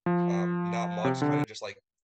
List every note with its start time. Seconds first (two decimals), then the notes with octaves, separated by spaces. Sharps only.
0.06 F3
1.05 C3
1.22 D3